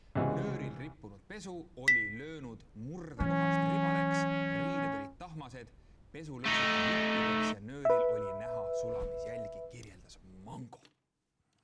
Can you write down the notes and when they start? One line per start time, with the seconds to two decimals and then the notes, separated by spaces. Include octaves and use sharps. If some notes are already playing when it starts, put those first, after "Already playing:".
0.15 C2 C#3 E3 G#3 F#4
1.88 B6
3.20 E3 F#3 C#4
6.46 A3 D#4
7.85 B4 E5